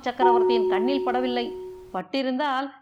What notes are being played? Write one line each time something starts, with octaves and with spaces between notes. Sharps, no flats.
F#4 A#5